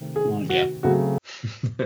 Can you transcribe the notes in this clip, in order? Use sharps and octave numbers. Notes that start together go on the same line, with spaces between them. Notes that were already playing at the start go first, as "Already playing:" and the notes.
Already playing: C3 D#3 A3 C4
G#4
F#4
C#3 F#3 A3 C4 F#4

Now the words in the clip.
like, yeah.